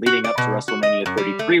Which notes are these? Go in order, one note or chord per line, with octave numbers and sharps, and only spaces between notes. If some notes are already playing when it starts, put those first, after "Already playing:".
F#4
D5
B2
F#4
D#5
F#2
G3
A3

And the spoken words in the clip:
leading up to WrestleMania 33